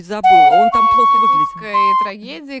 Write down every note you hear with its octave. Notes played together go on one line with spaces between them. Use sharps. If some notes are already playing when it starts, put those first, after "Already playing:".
F#5
F5
C#6
C6